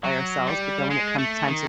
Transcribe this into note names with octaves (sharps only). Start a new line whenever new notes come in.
F#3
G3
G#3
A3
D#3